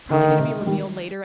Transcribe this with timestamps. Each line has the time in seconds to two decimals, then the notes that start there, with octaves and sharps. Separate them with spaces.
0.10 D3 D#3
0.28 D3
0.39 C3
0.60 G#3
0.66 D#3 G3